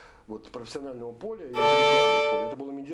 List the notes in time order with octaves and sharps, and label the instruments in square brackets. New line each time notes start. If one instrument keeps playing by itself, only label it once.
[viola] A4 D5